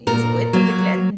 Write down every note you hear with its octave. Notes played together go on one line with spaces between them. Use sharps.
A#2 A#4
F#3 A#3